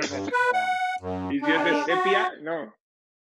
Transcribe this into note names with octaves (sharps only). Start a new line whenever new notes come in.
G2
B4
F#5
F#2
D4
F#4